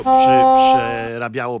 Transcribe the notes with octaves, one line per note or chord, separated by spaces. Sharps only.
C4